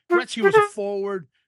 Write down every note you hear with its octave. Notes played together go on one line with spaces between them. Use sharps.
F4
G4
A4
G#4